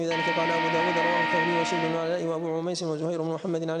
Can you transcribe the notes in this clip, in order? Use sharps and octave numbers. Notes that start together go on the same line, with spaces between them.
A#3 C#4 D#4 A#5